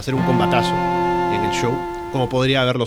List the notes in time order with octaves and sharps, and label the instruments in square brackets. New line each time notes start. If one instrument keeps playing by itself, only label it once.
[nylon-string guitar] C3 F3 C#4 [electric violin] F4 [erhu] A5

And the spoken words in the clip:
hacer un combatazo en el show, como podría haberlo